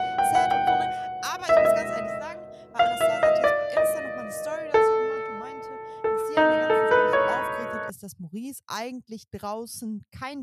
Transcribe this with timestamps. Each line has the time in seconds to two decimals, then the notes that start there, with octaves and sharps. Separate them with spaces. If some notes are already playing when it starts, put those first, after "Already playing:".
Already playing: F#5
0.18 G5
0.35 F#5
0.51 G5
0.67 F#5
1.49 E5
1.57 D#5
1.65 E5
2.79 F5
3.01 E5
3.23 D#5
3.44 D5
3.77 D#5
4.74 A4
6.04 A4
6.37 D#4
6.70 A4
6.91 B4
7.13 C#5